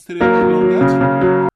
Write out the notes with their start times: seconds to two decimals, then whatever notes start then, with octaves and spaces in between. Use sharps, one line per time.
0.20 F#3 A#3 A#4
0.41 F#3
0.61 F#3
0.81 C#3
1.01 C#3
1.21 F#3